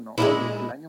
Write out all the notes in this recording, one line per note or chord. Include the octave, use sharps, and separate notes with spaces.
A#2 F3 G#3 E4